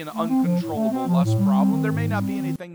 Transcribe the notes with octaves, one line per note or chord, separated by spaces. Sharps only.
A3
C4
F3
A2
A3
C4
F3
A2
G3
C4
D#3
G#2
G3
C4
D#3